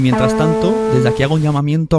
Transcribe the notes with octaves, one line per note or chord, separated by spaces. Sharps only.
A3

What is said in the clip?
mientras tanto, desde aquí hago un llamamiento